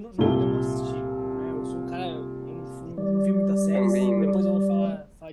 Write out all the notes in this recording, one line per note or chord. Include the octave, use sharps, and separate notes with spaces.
C2 A#2 A4 G7
G3 D5